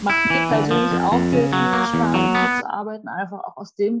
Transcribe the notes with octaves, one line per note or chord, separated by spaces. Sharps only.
E4
E3
D3
F3
F2
F2
C#3
F#3
A#3
E2
F#3
B3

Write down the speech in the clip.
Macht mir persönlich auch sehr viel Spaß, mit dir zu arbeiten, einfach auch aus dem